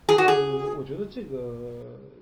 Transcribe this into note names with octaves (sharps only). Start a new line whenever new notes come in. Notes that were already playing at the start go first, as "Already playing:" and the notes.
G#4
F#4
G#4